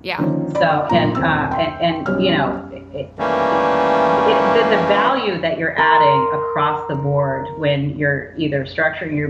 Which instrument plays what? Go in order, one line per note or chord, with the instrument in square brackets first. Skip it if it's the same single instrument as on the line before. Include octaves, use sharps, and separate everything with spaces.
[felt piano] D3 D#3 F3 A#3 C#4 D#4
D5 B5
B1 A#2 A#5
D#1 C4 E6
G5 C6
B1 G3 C#4 F6
[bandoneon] D#3 E3 G3 A3 A#3 C#4
[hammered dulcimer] A#4 C6